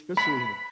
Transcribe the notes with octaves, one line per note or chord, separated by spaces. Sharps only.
B5